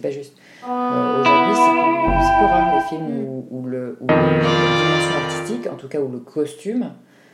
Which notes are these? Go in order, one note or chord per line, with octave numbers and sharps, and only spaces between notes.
B3
E4
G1 G5
F2 D#3 D#5
F4 D5